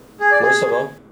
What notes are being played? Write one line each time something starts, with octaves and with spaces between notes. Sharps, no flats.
G#4
D5
G#4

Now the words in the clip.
Ouais, ça va.